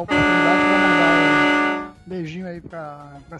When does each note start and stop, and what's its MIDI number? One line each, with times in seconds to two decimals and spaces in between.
0.09 1.87 54
0.09 1.87 56
0.09 1.87 62